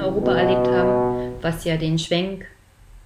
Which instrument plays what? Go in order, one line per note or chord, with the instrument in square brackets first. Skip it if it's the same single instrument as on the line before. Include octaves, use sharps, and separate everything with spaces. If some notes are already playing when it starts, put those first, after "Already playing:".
Already playing: [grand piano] C#3 E3 G3
[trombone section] B2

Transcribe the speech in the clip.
Europa erlebt haben, was ja den Schwenk